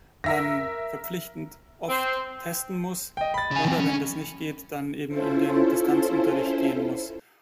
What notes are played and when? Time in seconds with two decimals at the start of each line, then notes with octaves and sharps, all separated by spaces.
0.24 A#4 E5 A#6
1.89 C4
3.17 D#5 G5
3.34 B5 A6
3.52 C#3 G#5
3.66 E2 C4
3.80 C#4
5.08 C#4 E4 F4 A4 C5